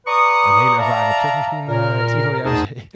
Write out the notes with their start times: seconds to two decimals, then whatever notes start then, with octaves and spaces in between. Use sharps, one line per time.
0.07 B4 D5 A#5 C#6 D#6
0.79 D5 E5 F5 A5 A#5
1.68 A#2 A#4
2.44 E2 A3 D#4 G#4 C5 A5